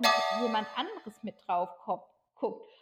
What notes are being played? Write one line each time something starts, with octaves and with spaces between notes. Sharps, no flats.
D5 E5 F#5 A5 D6 D#6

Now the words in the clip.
noch jemand anderes mit drauf kommt guckt.